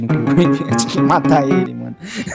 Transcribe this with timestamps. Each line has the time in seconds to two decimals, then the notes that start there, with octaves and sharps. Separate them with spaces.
0.09 D#2 D#3
0.27 C#3
0.45 C#3
0.72 A#2
0.98 C#3
1.25 C#3
1.51 F#3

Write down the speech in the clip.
no Killgrave antes de matar ele, mano.